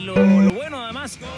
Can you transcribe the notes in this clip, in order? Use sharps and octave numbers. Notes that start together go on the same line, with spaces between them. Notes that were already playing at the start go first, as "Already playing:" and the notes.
G3 B4